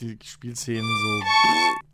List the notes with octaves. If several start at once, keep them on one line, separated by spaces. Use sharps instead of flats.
D6
A5 C#6